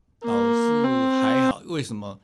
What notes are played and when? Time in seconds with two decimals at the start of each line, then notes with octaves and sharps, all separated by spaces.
0.25 A#3
0.84 C4